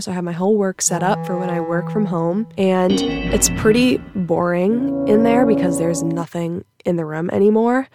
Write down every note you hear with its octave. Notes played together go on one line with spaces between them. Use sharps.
E3
F3 B3 C#4 A#4 G5
G#1 E3
A#1 F2 B2
D#2
E2 C#3 C#4